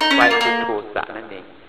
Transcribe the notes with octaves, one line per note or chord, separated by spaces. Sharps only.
D#4
C#4
F4
A#3
A#3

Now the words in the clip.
ไฟคือโทสะนั่นเอง